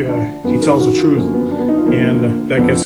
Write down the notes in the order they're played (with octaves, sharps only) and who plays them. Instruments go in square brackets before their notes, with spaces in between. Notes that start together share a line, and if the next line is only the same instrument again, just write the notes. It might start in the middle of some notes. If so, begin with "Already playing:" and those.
Already playing: [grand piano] D2 D3 F3
D4
F#2 D#3 B3
A#4
F#4
F4
F#2 D3 F3 A#3
B3
D4
B3
D#4
F4
D2 D3 F3 A#3
F2 D3 F3 B3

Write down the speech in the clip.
uh, he tells the truth, and that gets